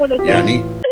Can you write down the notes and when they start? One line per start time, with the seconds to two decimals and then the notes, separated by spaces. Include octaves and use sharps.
0.19 G4
0.28 A2 E3 F4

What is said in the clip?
یعنی